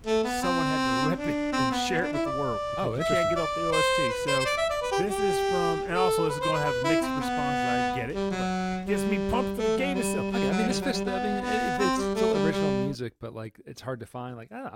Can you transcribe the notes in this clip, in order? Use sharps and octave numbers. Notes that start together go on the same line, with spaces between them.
A3
B3
C4
D4
C4
B3
B3
D4
E4
D5
E5
D5
C5
B4
C5
C5
D5
E5
D5
B4
G4
G4
A4
B4
C5
B4
B4
E4
C4
B3
G3
F#3
G3
A3
F#3
G3
G3
F#3
G3
F#3
G3
B3
B3
C4
G3
A3
G3
G3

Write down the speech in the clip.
Someone had to rip it and share it with the world because Oh, you can't get off the OST. So this is from, and also this is going to have mixed responses. I get it, but it gets me pumped for the game itself. Okay, I mean this fits the. I mean, if it's still original music, but like it's hard to find, like ah,